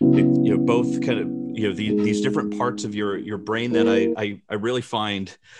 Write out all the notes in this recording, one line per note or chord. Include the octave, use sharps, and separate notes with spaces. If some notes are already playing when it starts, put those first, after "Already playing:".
C#3 F#3 B3 E4
G#3 D#4 G#4
A#3 E4 A#4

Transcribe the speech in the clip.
it, you know both kind of you know the, these different parts of your your brain that I, I i really find